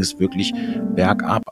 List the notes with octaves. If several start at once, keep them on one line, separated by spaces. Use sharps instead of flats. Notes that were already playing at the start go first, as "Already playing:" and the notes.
Already playing: D4
C4
A#3
A#3
A3
G3
A3
C4
A#3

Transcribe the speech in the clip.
es wirklich bergab.